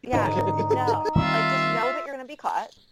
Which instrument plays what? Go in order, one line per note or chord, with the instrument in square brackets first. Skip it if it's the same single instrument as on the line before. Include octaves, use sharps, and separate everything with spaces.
[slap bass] G#2 D3 [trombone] D#4
[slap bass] D#3 G3 C4 [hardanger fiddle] F4 E5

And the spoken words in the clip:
Yeah, no. Like, just know that you're going to be caught.